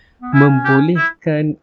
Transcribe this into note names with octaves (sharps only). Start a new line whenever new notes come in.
B3
C#4 E4
G4
E4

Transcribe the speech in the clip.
membolehkan